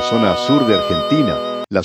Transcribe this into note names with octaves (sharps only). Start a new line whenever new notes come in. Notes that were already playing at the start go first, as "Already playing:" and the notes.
Already playing: B2 B3 D#5
B2 G#3 B3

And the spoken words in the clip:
zona sur de Argentina, la